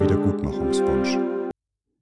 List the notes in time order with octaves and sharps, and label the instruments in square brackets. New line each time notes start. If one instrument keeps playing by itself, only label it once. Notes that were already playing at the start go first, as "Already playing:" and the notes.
Already playing: [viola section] D3 G#3 D4 G4
G3 C4 F4